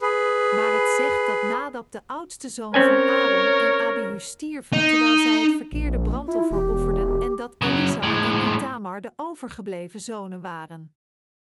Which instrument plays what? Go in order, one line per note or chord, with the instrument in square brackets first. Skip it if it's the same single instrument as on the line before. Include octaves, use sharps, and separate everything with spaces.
[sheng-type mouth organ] G#4 B4
[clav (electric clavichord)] C4 C#4 G#5 [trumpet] A#4 [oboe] C#5
[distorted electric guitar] D#4
[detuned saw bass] A#1
[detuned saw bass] E4 [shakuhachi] F4
[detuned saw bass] E1 [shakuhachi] G4
[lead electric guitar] C#3 F#3
A2 G#3